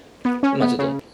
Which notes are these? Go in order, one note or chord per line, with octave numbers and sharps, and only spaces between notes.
B3
C#4
B3
C#3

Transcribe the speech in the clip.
まあちょっと